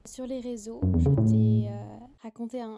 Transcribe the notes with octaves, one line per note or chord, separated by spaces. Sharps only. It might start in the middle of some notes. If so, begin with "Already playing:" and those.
F#2
E2
C#3
A2